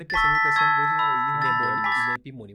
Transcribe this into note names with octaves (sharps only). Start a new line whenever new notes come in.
A6
A5 C#6 E6 B6
A6
B6
A6
A5 C#6 E6 G#6
B5 E6
B5 E6 A6
A6
G#5 B5 D6 B6
A6
G#6